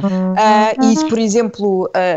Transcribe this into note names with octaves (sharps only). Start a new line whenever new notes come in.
G3
F#3
A3
C4
D#4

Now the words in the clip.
Uh, e isso, por exemplo, uh,